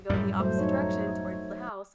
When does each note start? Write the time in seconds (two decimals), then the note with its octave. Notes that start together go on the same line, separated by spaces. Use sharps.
0.10 F#2 A2 G3
0.40 F#3 A3 C5
0.58 D#4 C#5